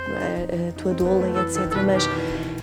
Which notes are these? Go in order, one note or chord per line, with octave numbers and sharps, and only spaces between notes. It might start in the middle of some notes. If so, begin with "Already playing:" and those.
Already playing: C5
D#4
D#4
C4
B3
A3
E3 A4
D#3 A4
A4
B2 B4
D#3 G4
E3
E3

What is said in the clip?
a, a tua doula e etc. Mas